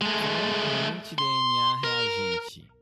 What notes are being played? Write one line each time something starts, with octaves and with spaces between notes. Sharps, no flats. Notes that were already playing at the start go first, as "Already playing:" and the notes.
G#3 A3
C6
A#4